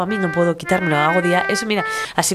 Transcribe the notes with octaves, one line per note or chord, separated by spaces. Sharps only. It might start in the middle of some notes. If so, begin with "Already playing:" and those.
G4
F4
D#4
F4
D#4
G4
A4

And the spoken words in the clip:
a mí, no puedo quitármelo. Hago día. Eso, mira, así